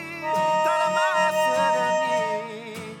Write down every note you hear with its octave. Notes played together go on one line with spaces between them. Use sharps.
D#5 A#5